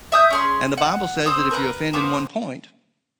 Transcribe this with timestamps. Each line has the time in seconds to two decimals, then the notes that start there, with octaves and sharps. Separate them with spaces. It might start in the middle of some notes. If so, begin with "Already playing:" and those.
0.12 E5 D#6 G6
0.30 C#4 G#4 C6
0.77 F#5
1.26 C4 C5 D#6
1.51 A#4 B4 G5 A#5
1.93 A#3 B3 C5